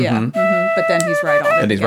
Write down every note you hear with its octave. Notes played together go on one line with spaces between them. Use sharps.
E5
D5
D5
D5
E5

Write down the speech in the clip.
Yeah, hmm but then he's right on it. and he's again.